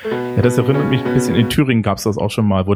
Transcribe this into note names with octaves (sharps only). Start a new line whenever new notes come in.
A3
B2 B3
B2 B3
C#3 C#4
B2 B3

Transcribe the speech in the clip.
Ja, das erinnert mich ein bisschen, in Thüringen gab es das auch schon mal, wo